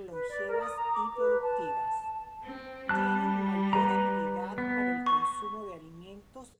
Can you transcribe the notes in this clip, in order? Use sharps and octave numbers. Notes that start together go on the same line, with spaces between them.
B4
D5
A#4
D#6
A#5
D6
B4
A5
C4
G3 A5 F#6
B4 A#5
B3
C#6